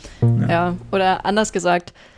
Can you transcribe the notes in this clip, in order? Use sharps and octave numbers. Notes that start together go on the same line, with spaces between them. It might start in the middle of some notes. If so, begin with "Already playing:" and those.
A#2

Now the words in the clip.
Ja. ja. Oder anders gesagt,